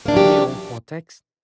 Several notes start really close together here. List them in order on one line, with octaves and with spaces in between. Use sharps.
A#3 D4 E3 F#3 G4